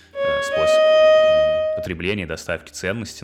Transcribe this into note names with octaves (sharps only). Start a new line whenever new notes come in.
C#5
D#5